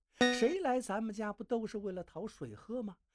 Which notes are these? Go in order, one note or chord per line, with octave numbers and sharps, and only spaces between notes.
B3 A#6